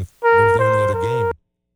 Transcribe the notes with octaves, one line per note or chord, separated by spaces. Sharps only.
A#4
C5
A#4